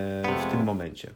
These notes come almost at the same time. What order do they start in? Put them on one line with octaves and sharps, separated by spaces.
B3 C3 A3 F2 G#3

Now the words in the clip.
w tym momencie.